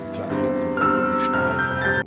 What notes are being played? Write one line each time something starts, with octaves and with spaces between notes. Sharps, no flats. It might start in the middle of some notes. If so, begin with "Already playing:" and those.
Already playing: G2 E3 G3 B3
E2 D3 G3 C4
F6
E2 D3 G3 C4 E6
F2 C3 G3 F6
G6
A6
C3 G3 G6